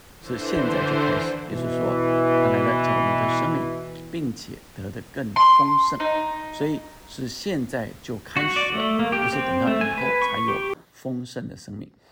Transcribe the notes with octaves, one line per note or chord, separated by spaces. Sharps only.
D3 E3 C5
B2 E3
C6
D#4
F#4
D5
A3
A#3
G4
C4
A3
G#5
B4
C#6
G4